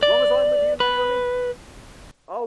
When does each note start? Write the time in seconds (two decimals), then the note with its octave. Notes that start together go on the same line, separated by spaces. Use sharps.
0.03 D5
0.80 B4